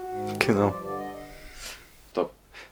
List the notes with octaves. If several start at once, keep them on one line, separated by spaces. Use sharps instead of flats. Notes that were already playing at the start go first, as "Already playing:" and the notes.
Already playing: F#4
G#2
D#3
F3 G4
G2 C5
G2 D5
D3 D5
D#5